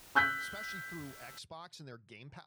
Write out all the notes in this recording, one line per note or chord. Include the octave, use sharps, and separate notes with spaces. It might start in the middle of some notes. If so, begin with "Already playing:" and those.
E6 F#6 G6 B6